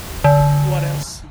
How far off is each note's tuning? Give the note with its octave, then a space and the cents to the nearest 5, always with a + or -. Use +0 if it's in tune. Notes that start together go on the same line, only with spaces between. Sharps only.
D3 -30